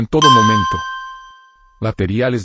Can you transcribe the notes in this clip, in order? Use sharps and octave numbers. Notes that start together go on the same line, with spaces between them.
C6 G6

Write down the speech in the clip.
en todo momento. Materiales